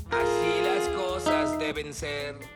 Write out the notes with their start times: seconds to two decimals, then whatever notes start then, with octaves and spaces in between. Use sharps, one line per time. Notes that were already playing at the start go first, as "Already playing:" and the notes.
0.12 F4 G#4 A#4
1.26 D#4 E5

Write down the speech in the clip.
Así las cosas deben ser.